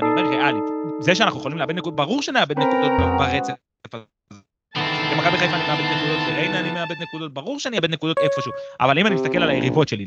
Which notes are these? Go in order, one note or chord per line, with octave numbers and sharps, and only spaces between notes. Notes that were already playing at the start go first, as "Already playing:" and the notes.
D#4 A4 D5 A5 D#6 C7
C4 C#4 A#4 B4 G5 A#5 C#6
F2 G#3 F#4
D3 D#3 B3 C4 E4 A5
C#5
C3
A#1